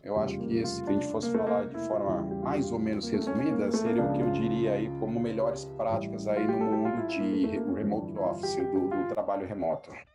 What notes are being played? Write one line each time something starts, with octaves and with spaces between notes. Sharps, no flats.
F1 E2 C#3 G3 G4
F4
A#3
A#3
F4
D4
A#3
A3
A#3
E4
F4
E2 C#3 G3 E4
G4
G4
F4
G4
F4
A#3
A3
C#4
C#4
A#3
A#3
A3
A#3
C#2 C#3 F3 D4
F4
G4
A1 A2 G3
F4
G4
A4
G4
F4
E4
E4
A#3
A3
A3
A#3
C#4
G1 F2 E3 G3
D4
E4
E4
F4
G4
G4
G4
F4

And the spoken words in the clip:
Eu acho que esse, se a gente fosse falar de forma mais ou menos resumida, seria o que eu diria aí como melhores práticas aí no mundo de o remote office, do, do trabalho remoto.